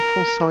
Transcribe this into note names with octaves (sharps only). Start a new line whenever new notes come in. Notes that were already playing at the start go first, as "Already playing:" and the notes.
Already playing: A#4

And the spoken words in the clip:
função